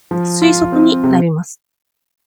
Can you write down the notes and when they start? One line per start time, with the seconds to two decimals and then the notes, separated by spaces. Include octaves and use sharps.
0.11 F3
0.42 F4
0.72 C4
1.04 C3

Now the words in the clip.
推測になります。